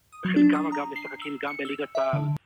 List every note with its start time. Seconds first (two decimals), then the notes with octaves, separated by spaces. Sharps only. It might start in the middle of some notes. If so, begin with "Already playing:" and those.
0.12 D#6
0.25 F#3
0.36 D4
0.53 D#6
0.72 A#5
0.96 C7
1.22 E6
1.48 C#7
1.65 E6
1.95 E5
2.13 D3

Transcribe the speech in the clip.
וחלקם אגב משחקים גם בליגת העל,